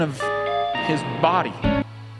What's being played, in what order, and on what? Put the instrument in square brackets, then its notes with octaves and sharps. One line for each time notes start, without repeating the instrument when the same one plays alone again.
[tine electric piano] G#4 D5
[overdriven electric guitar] F5
[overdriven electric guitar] B2 F3 [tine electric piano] A#5
[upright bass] G#3 [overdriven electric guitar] C#4 [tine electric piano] D4